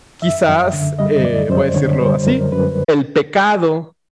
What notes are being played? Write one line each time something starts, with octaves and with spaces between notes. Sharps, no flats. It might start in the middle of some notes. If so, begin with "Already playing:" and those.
F#2 E5
F#2
D3
G3 D#5
F#2 D5
F#2 C5
D3 C#5
G3 C5
F#2 A#4
F#2 B4